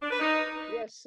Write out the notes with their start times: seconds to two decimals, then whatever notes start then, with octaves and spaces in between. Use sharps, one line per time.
0.02 D4
0.11 B4
0.20 D#4